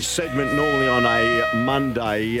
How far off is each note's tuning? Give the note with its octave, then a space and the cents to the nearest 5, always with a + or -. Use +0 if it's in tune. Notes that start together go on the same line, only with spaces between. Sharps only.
D#5 +25